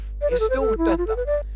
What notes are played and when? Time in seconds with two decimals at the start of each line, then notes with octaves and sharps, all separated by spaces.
0.22 D5
0.30 B4
0.40 A4
0.50 C5
0.60 A4
0.78 E4
0.98 F4
1.07 A4
1.16 B4
1.26 D5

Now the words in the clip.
Det är stort detta.